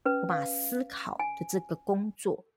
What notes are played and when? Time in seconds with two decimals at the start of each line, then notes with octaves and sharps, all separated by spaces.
0.05 C#4 B4
0.31 F5
1.19 G#5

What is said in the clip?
我把思考的这个工作。